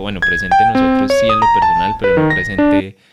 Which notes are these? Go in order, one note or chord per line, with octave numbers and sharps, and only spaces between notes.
G#6
G5
C4
C#5
D#6
A#5
A5
B4
D#3
A#6
D4